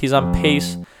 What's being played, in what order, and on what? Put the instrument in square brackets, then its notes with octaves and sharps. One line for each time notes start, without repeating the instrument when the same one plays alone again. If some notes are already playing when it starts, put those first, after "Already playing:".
[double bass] F2